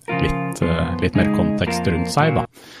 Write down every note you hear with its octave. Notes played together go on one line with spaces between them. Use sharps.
C#3 F3 B3 F4 A#4
F#2 F3 B3
C#3 G#3 D#4 G#4
F2 F3 A#3 F4 A#4
A#2 F#3 A#3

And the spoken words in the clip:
litt, eh, litt mer kontekst rundt seg, da.